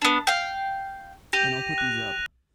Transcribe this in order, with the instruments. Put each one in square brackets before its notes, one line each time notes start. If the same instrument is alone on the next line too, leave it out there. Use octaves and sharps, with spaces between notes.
[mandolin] B3 D4
F5 G5
[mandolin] G4 [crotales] A#6 D#7 F7
[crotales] F#6